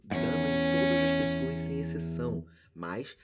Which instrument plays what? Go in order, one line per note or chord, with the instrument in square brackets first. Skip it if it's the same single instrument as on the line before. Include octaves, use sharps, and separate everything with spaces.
[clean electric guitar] E2 G#2 [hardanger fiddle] C#4